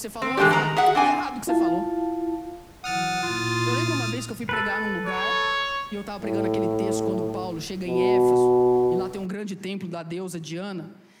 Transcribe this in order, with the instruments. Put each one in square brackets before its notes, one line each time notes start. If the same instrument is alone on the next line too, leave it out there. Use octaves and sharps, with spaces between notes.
[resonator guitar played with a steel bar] C4
E3 G#3 A3 D4 G4
D#3 G#3 A#5
G#4 E5 F#5
C4 D4 G#5
[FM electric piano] E4 F4 F5 A5
[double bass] E3 F#3 [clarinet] F#5 [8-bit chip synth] D#6 F6 A6
[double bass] A#2 E4 [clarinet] F4
[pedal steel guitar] A4 B4
[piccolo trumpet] C#5
[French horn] A2
[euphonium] B2